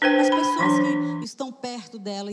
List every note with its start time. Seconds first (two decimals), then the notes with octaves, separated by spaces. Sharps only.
0.02 D4 B4 C5 G5
0.32 B5
0.59 E3 F#3 D4